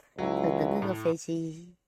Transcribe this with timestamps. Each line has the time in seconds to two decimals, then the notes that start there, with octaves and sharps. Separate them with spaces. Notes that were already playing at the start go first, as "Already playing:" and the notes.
0.18 C#2 F#3 E4
0.82 A2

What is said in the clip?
可能那个飞机。